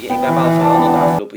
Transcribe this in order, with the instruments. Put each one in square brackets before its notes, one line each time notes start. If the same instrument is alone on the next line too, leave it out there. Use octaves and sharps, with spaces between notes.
[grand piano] B3 [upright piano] G5
[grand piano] E3
E3
[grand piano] D4 [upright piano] A5
[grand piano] B3 [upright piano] G5
[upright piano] F#5
[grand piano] E3 [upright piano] D5